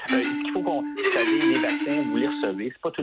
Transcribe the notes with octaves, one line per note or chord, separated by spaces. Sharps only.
C4
D4
G#4
G4
F#4
F4
E4
E4
D#4
D4
D#4
D4